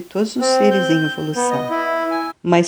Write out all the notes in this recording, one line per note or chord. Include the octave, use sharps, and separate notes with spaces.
C4
G6
B3
D#5
E4
G#5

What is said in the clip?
todos os seres em evolução, mas